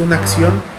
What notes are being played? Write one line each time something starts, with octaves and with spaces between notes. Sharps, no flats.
G2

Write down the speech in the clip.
una acción